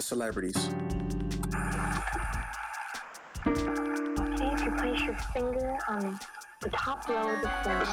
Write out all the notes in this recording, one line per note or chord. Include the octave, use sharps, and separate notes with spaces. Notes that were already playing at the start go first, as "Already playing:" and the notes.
G2 C#3 F3 D4 F#4 G4
D4 E4 A#4
D4 G5 A5
C#5 A#6
B3 C#4 F#5 G5
C5 C#5 E5 E6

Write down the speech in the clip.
celebrities. Okay, if you place your finger on the top row of the film. The